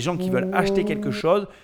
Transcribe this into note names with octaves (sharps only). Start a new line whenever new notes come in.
F#3
G3
G#3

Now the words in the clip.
gens qui veulent acheter quelque chose